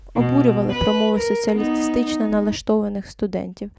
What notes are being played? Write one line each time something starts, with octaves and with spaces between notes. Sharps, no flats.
B2
B4
A#4
B3 D#4
D#4